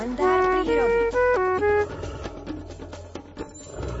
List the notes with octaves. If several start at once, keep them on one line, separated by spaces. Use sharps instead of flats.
F#4
A#4
B4
F#4
G#4